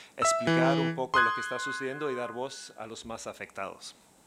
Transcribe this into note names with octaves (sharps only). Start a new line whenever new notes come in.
E5 E6
E3
C6 D#6 F#6 G#6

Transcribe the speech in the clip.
explicar un poco lo que está sucediendo y dar voz a los más afectados.